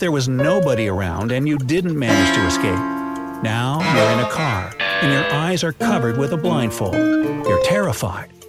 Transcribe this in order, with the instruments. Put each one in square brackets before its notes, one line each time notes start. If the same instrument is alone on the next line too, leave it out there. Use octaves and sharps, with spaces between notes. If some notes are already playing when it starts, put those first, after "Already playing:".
[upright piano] C#5
[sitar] F3 C#4 E4
A#2 D#3
G#3 C5 D#5
A#2
[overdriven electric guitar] B4 D5
[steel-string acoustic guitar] A#3
A#2
D#4
D3
C5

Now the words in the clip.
there was nobody around and you didn't manage to escape? Now you're in a car, and your eyes are covered with a blindfold. You're terrified.